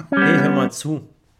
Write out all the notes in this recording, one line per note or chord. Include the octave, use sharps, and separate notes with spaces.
G3 B3 C#4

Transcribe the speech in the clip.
hey, hör mal zu.